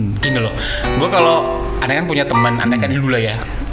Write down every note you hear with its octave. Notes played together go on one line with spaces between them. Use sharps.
D4 A#6
B2 F#4 F#5 G5
F4 G4
F#4 A#5 D6 B6